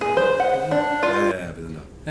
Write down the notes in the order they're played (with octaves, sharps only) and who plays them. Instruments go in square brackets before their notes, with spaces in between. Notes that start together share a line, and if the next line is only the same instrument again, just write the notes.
[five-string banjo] G#4
C5
F#5
D4
F4